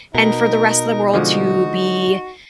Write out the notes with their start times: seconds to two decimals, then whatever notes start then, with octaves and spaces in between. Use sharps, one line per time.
0.15 B2 D#4 A#4
1.14 D3 F3 G#3 F#4